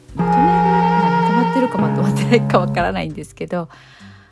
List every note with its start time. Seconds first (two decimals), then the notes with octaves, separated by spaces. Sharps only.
0.19 F3 G#4 A#4
1.79 C#3 G#3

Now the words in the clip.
まとめる、まあ、まとまってるかまとまってないかわからないんですけど